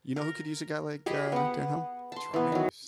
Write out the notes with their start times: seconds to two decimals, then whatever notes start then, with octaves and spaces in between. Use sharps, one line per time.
0.16 A#4
1.06 G4 G#4 D#5 B5
1.32 B3 F#5
2.12 A5 C6
2.34 E3 B3
2.52 D#3 F#3